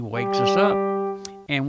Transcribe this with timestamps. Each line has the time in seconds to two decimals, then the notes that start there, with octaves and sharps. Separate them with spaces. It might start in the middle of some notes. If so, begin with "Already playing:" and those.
0.15 G3 G4